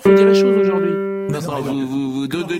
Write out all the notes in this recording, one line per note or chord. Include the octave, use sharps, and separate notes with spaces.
G3